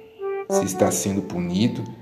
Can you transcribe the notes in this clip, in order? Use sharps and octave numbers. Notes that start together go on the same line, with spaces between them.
G4
G3 F#4
F#4